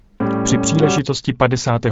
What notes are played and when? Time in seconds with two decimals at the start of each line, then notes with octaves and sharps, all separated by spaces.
0.20 A2 G3 C#4
0.50 A2 G3 C#4
0.80 G3 C#4 F#4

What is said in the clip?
Při příležitosti 50.